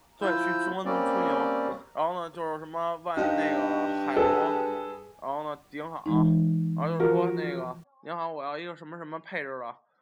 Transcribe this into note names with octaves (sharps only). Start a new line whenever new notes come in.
F3 E4 F4 E6 G6
G3 A#3 C4 C#4 D5
G2 D#4 F5
G#4 A4 B4
E3 G#3 D#4
F3 F#4 A#4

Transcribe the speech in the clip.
对，去中关村春游，然后呢就是什么万那个海龙，然后呢顶好，然后就是说那个您好，我要一个什么什么配置的，